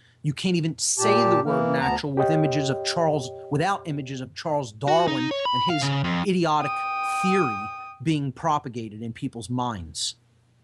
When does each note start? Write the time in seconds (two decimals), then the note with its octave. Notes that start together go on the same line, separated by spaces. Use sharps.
0.99 A#2 G4 A5
1.45 E3 A#3
1.81 D2 B3 A5 A#5
2.17 G4 C#5 D#5 G5
4.88 F#4
5.08 D#4
5.31 C#5
5.45 B5
5.70 F5
5.81 C#3
6.04 F2
6.58 G5 D#6